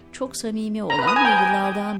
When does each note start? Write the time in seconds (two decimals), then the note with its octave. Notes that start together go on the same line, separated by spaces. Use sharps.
0.90 A#5
0.99 B4
1.07 D#6
1.16 G#5
1.25 G5